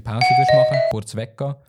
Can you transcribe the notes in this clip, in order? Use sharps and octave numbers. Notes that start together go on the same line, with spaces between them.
F#5
D#5
E5